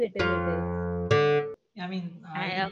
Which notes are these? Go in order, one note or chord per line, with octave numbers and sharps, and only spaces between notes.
F2 F4
D3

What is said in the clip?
It is. It is. I mean, I I am.